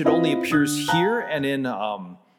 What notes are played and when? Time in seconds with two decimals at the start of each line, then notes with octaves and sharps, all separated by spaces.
0.04 C4 E4 F4 B4 D#5 F5
0.50 D3 D#6 F#6
0.88 F5 G5 A5 A#5 F#6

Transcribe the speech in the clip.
It only appears here and in, um,